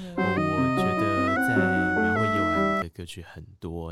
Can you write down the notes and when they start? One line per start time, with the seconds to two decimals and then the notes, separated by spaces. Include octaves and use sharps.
0.17 F#3 C5
0.37 D#3 D#5
0.57 C3
0.77 F#3
0.97 E4
1.17 C4
1.28 E5
1.37 C4 F#5
1.56 F#3
1.76 D#4
1.96 A3
2.16 A3 E5
2.35 D#4
2.55 G3